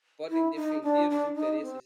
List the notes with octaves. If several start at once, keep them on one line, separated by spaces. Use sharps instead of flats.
E4
D#4
D4
D4
D#4
C4